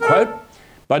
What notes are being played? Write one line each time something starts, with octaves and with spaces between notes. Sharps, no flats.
A#4
A4